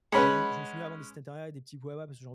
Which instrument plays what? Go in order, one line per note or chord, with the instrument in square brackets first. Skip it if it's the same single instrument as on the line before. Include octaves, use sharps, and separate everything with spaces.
[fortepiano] G#3 C#4 B4 [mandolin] F#5 B5